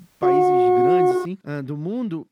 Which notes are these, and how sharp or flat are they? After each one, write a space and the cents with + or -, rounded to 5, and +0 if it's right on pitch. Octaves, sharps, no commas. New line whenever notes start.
F#4 -30